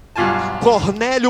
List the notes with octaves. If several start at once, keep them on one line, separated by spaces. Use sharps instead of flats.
B1 G2 F4 G#5 A5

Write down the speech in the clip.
Cornélio